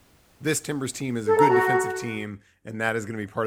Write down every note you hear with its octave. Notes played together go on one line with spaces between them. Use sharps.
A4
A#5
F#4